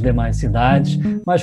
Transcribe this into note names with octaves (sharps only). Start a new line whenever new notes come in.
G#1
D3 F#3
G#3